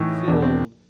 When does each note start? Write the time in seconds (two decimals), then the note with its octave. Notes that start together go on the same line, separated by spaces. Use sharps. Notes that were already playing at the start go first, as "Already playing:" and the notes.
Already playing: A2 E3 D#4
0.28 E2 B2 D4
0.42 C4